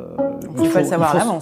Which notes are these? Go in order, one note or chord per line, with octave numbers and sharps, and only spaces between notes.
C#4
E4